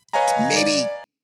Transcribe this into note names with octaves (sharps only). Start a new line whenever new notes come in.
B4 C#5 D#5 F5 G#5 A#5
D5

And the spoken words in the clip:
maybe